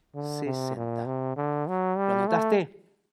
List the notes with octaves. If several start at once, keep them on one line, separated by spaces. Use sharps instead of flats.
D3
C3
A#2
C3
D3
F#3
G3
A3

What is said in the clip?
60. ¿Lo anotaste?